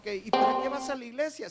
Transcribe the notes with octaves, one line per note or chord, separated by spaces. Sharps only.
C4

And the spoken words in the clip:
que, ¿y para qué vas a la iglesia?